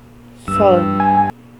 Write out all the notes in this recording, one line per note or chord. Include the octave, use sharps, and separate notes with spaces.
G2 E6
G#5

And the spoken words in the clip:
Só ame.